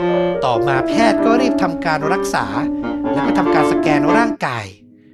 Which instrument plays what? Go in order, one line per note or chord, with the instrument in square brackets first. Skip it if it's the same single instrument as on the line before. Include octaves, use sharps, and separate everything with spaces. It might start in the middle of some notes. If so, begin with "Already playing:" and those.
Already playing: [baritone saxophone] F3 [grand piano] C#5
[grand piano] D5
C#5
A#4
F4
E4
D4
E4
[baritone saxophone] G3 [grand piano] D4
[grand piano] C#4
[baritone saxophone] G3
[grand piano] C#4
D4
C#4
[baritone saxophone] A#2 [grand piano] D4
[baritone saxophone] A2 [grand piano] C#4
[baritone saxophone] C#3
[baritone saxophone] A#2 [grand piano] D4
[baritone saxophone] C#3
[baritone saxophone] D3 [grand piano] F4
[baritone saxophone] D3
[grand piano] F4
E4
D4
E4
[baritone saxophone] D3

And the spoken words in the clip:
ต่อมาแพทย์ก็รีบทำการรักษาแล้วก็ทำการสแกนร่างกาย